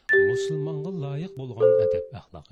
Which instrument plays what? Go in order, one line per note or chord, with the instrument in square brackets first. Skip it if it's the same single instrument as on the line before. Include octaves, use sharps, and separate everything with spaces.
[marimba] G4 A6
[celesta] A4 C5